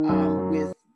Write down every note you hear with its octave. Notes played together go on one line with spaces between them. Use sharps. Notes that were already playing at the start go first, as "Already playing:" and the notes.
Already playing: D#3
F#2
F#3